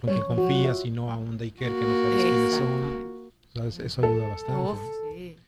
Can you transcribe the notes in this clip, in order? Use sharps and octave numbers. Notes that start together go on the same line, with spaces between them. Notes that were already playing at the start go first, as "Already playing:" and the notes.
C#5
F#4
F4
E5
A#3 F#4
A4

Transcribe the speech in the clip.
con quien confías, y no a un daycare que no sabes quiénes son. Eso ayuda bastante. sí,